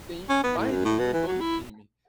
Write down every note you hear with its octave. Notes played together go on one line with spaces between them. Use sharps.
C#4
B3
A2
F#2
A2
B2
E3
F#3
E4